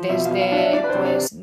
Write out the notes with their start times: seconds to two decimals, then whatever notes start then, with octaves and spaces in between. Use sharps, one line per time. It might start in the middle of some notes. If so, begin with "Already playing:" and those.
Already playing: F3
0.09 B2 E5
0.25 F5
0.31 B2
0.42 F5
0.52 D4
0.57 E5
0.73 D4 D5
0.84 B4
0.90 C5
0.94 C3
1.05 D5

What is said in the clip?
desde pues